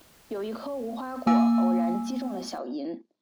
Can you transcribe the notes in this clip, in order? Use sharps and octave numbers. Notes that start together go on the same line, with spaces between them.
A#3 G#5 E6